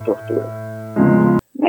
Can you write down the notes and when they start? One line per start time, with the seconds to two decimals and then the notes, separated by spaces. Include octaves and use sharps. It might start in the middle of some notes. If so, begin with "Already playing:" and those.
Already playing: A2
0.96 E2 C#3 F3 G#3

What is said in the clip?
tortura. Não